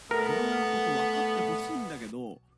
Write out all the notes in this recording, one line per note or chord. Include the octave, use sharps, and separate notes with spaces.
A3 B3 A#4